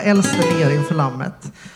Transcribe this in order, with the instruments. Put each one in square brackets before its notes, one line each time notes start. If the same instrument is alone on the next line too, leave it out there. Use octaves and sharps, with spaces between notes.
[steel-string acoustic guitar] D#5
C#4
D4
B4
E4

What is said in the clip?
äldste ner inför lammet.